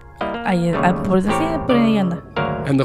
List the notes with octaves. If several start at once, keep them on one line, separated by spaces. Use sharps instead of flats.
G3 A#3 E4 D#5
A#3
D#2 C#3 G3 A3
E2 A2 C4 G4 A#4 C#5
C#2 C#3 D5
G#1 D2 F#3 A#3 A#4 F5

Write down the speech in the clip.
ahí, ah, por, sí, por ahí anda. Ando